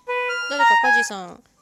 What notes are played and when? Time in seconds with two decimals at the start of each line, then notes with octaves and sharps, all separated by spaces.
0.08 B4
0.29 F6
0.60 A#5
0.83 G#5